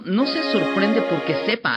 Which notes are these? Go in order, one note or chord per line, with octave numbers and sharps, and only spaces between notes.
C#4 F4 G#4 D#5 G#5
A#4 D#5